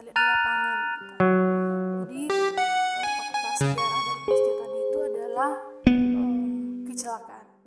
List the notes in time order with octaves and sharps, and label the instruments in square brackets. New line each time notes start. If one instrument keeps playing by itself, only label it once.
[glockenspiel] A#5 F6 F#6 A6 D#7 F7
[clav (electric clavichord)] F#3
[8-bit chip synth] G4
F#5
G#5
G#5
C#3
C#6
[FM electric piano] G#4 C5
[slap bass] B3